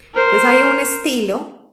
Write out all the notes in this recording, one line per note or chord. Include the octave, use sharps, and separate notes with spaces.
A#4 C5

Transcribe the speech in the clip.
Entonces hay un estilo